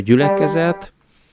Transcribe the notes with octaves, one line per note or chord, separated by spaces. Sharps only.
G3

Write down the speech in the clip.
gyülekezet,